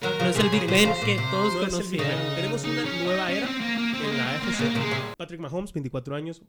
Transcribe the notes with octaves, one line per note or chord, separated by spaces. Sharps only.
D#3 F#3 A#4
C#3 F3
C3 D#3 G#4
C#3
C3 C5
C#3 F3
A#2
C3
C#3 D#4
D#4
C#4
D#4
C#4
C4
A#3
A#3
C4
G#3
A#3
C4
A#3
G#3
C#3 A#3
C3 D#3
G#3
C3